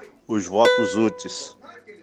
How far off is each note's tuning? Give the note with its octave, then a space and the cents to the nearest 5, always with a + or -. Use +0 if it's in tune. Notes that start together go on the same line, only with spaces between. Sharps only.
B4 +15